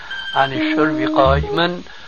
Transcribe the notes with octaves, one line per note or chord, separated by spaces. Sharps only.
G6
D#4
D#2
G#4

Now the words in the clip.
عن الشرب قائما